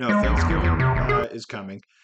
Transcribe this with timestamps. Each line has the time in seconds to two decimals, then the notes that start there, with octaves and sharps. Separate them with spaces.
0.09 G#3
0.23 A#1
0.37 E2
0.50 G1
0.64 E2
0.79 C3
0.96 D#1
1.09 G#4